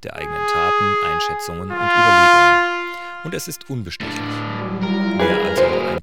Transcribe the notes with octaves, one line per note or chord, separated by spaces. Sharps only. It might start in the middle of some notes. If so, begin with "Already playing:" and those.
G#4
F4
A2 D4
F#3 G3
G3 E4 F4 A#4
G#4 B4 F6
F#3 G#4 C5